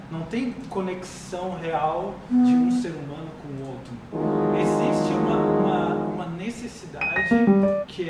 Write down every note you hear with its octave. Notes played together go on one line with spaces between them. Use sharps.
B3
E2 D#3 F3 F#3 G#3
D#7
A#6
A#3
G3
D5